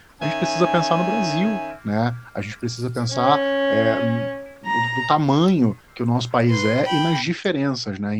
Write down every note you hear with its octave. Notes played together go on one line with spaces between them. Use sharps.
D#3 C#4 E5 G#5
C#4
A#5
B4 C6
G5 B5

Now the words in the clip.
a gente precisa pensar no Brasil, né? A gente precisa pensar é, do, do, tamanho que o nosso país é e nas diferenças, né?